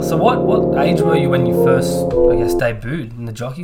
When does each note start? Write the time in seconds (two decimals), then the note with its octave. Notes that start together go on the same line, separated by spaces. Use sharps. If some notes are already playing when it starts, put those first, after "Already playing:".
Already playing: D#2 C#3 F3
0.43 F#4
0.99 F2 C#3 F3 G#4
1.56 A#4
2.11 F2 F3 B4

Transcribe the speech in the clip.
So what what age were you when you first, I guess, debuted in the jockey